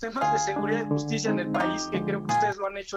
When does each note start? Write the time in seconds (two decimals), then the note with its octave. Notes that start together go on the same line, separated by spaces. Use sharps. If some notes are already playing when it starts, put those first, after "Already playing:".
0.21 D2 F4 G#4
0.56 D3 G#3 D4
0.91 D3
1.25 G#3 C4 D#4
1.54 F4
1.59 F2 D#4 G4
1.94 D3 F3 G#3
2.29 A#2 F4 G#4